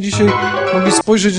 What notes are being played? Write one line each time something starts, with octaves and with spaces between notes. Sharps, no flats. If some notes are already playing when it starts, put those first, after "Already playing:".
G#2 E6
F#4 B4 C6 C#6
F#6
G4 C#5
C#5 E6 D7
E4 F#4 G#4 D5 A5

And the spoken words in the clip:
dzisiaj mogli spojrzeć